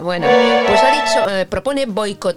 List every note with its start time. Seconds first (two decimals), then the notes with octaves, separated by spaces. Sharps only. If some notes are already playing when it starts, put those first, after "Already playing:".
0.20 A#3 A#4 B4 C#5 D5 F#5
0.66 E5 A5